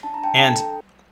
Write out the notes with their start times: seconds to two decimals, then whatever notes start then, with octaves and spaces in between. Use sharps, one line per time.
0.03 D4 A5
0.14 A#5
0.24 D4 G5 A5
0.37 G5 A5
0.49 A4